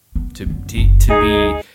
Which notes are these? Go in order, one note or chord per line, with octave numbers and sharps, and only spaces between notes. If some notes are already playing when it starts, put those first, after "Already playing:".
B3
F#2 D3
F#1 F4
D2 D#4 G#4